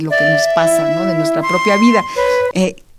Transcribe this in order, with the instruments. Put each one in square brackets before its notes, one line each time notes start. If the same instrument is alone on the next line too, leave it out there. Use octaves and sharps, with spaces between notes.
[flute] D5 [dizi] E5
[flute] E4
C6
[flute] B4 [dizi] C#5